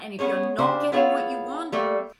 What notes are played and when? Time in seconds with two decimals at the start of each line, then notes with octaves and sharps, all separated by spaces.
0.19 B3 C#4 G#4 C#5
0.59 C#3 D4 G4 C5
0.92 B3 E4 F4 G#4 C#5 F5
1.72 G3 A3 A#3